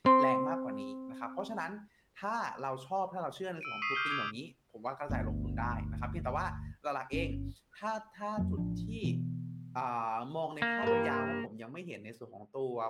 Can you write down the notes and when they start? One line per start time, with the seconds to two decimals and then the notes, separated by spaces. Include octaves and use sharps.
0.06 C4 C6
3.61 E6 D7 D#7
3.82 C#6 D#6 B6 C7 D#7
3.95 D6 D#6 F6 G6 C7 G7
4.09 D6 E6 G#6 D7 F7
5.09 G1 D2 B3
7.13 G1 C#4
8.37 F2 F#3 A#3
8.57 A1 F3 D4
9.03 B2 E3 B3
10.62 A#3
10.83 G2 A#4